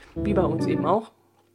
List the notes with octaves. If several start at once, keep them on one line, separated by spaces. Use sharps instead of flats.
D2 G#2 C3 E3
F#2 D4